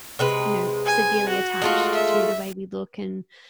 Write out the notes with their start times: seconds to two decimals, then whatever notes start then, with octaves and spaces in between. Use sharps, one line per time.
0.19 C3 G#3 B4
0.86 G#5
1.29 F#4
1.62 G#3 A3 F4
1.94 E5